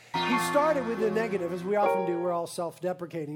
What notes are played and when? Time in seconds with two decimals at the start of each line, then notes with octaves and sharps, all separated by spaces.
0.14 E2 A#2 F4 A#5 B6
0.32 A5 C#6 C7
0.98 F#4 C#5
1.83 G4 A#4 C#5 G5 D7